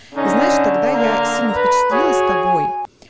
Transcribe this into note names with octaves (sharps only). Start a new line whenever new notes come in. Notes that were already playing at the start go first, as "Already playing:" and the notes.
D3 C#4 D#4
A#3 A#5
B4
F#4 G#4 C#5
G#5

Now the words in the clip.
И знаешь, тогда я сильно впечатлилась тобой.